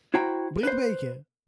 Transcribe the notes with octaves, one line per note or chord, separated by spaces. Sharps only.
E4 F#4 C5 G5 A#5
B4 C5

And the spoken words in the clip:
ברית בייקר